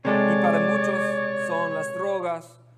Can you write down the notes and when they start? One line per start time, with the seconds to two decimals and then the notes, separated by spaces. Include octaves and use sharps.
0.05 C3 G#3 A4 C#5 D5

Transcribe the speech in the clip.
y para muchos son las drogas,